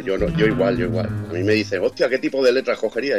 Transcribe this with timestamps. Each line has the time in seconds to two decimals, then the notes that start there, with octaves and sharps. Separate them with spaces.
0.20 F3
0.27 E3
0.34 D3
0.43 C3
0.51 B2
0.77 A2
1.03 G#2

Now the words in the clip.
Yo, no, yo igual, yo igual. A mí me dicen, hostia, ¿qué tipo de letras cogería?